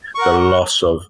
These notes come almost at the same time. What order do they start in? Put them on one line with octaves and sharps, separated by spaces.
C#6 A#4 F#5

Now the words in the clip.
the loss of